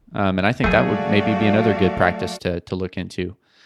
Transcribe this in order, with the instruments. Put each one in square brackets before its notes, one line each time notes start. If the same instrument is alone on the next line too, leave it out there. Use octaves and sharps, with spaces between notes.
[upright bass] F#3 [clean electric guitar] A3 G#4 [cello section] F#4 D5 F5